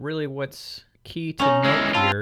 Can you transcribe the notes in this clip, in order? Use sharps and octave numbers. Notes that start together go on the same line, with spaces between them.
C#4 D#4 C#5 G#5 F7
E3 G#3 E6 F6
C4 F4 A5 B5 E6